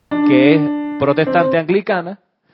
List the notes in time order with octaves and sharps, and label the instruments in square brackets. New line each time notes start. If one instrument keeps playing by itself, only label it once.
[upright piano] D4
C4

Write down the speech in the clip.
que es protestante anglicana